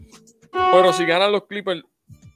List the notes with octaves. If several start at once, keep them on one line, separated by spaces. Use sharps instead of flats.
F#4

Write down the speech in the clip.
Pero si ganan los Clippers,